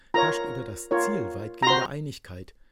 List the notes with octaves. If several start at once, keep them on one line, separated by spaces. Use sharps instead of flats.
F4 A#4 C#5 A#5
F4 A#4 C#5
A#5
F#4 C5 C6